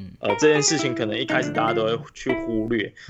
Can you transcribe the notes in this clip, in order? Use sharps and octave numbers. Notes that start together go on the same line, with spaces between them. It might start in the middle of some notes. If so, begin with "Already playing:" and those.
A#4
A4
G#4
G4
E4
D3 F3 A3 D#4
D4
D#4
F4
E4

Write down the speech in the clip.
呃，这件事情可能一开始大家都会去忽略。